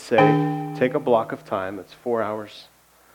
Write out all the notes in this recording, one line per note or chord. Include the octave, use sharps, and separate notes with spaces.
D#3 D4 G#4 G5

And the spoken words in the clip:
say take a block of time, that's four hours,